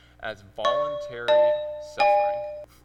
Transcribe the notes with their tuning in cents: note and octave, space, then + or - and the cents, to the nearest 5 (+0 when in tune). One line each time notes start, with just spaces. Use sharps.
D5 +0 C#6 -5
D5 +40 A5 +0
D5 +30 G#5 -25